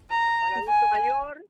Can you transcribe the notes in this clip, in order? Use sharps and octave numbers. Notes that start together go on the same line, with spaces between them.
A#5
G#5